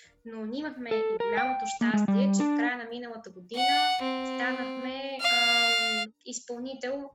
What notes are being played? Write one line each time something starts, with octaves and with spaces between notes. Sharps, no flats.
A4
A#4
G5
A#3
G#3
G3
D4
F#5
C4
F5